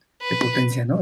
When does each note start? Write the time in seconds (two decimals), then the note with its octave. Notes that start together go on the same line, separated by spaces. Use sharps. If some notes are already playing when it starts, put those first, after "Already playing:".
0.22 B4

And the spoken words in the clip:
potencia, ¿no?